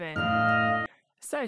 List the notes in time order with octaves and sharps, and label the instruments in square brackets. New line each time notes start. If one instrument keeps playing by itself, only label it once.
[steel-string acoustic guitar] A2 D4 [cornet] D#5 [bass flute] F5 [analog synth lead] F6